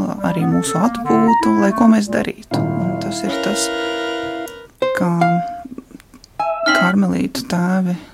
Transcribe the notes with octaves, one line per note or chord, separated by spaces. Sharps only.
G3
B3
A4
A4
A#3
D3
A#5
E4
A3
A#2
D#1 G#1 A#2 E4 F5
C#4 A#4 B4
C5
F5
E5 G#5
C4 C#4 D#4 F6 B6 F#7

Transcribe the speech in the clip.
arī mūsu atpūtu, lai ko mēs darītu. Un tas ir tas, kā karmelītu tēvi